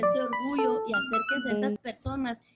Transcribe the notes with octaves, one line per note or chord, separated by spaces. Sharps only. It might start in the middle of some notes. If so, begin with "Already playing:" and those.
D5
B5
A4
F6
E6
F#6
G#3